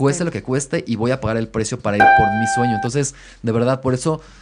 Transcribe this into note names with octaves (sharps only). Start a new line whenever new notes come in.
G5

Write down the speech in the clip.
Cueste lo que cueste y voy a pagar el precio para ir por mi sueño. Entonces, de verdad, por eso